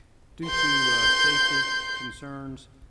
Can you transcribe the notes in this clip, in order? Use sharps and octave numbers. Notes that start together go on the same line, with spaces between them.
C6 G6